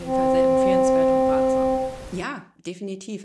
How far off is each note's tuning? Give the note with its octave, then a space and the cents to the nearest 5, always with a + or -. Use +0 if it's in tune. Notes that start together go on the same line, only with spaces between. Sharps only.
C4 +0